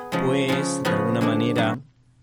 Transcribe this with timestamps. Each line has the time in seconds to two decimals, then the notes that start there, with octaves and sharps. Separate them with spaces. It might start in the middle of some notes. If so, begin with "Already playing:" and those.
Already playing: B3 G#4
0.12 C#3 F3 G#3
0.48 C#3 F3 G#3
0.85 C#3 F3 B3 F#4
1.21 D3 G#3 D4
1.56 B2 F#3 F#4